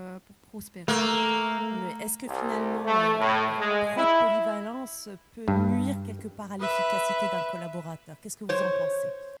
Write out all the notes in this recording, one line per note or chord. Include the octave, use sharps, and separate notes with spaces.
A3 A#3
C2
A3
A2
G#3
E4
G2
B4 E5
C5 C#5